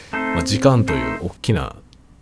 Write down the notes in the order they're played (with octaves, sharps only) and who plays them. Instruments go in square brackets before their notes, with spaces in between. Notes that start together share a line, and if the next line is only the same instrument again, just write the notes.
[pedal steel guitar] A3 D#4 A4 C5 [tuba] C4
[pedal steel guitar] A3 D#4 A4 C5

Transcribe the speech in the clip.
まあ、時間という大きな